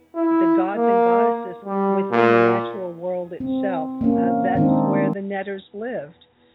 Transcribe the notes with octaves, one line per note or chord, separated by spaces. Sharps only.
E4
A#3
G3
A#2
C4
A#3 C#4
D#3 G#3 C4 D4 D#4